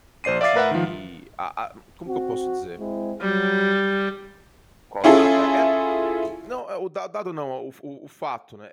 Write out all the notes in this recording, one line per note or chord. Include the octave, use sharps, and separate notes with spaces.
A#1 C5 D5 C7 D#7
D5 E5 F5 D6 A6 C7
A#4 B4 E5 F#5
D#3 F3
C4 F#4
G#3 C4 E4
F#3 G3
C#4 E4 F4 G#4 A4